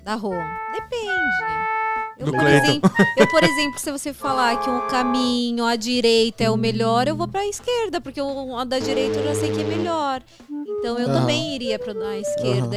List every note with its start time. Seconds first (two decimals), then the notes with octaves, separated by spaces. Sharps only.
0.32 A4
1.09 F#5
1.41 A4
2.34 G#5
2.96 A#5
3.18 B5
4.22 A3 G#4 C5 G#5 D6
6.41 B2 G#3
8.80 G#2 A4
10.49 D4
10.67 G#4
10.90 A#3
11.37 E5
11.64 C5
11.78 B4
11.94 A4
12.22 D5
12.47 F#4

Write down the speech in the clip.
Da Rô. Depende. Eu por, exemplo, eu, por exemplo, se você falar que um caminho à direita é o melhor, eu vou pra esquerda, porque o a da direita eu já sei que é melhor. Então eu Aham. também iria pra a esquerda.